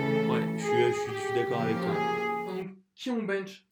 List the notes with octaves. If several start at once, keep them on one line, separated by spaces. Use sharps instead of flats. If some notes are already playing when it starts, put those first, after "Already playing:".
Already playing: C#3 E3 A3 A4
G#4
G4
C#3 F3 A#3 G4
G#4